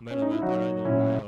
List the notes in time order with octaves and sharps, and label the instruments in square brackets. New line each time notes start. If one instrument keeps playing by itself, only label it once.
[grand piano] C#4
D#4
E4
F#3 D#4 F#4
A#2 C#4 E4